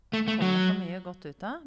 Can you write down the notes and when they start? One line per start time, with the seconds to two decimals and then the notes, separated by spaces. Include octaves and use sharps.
0.13 A3
0.28 A3
0.42 F#3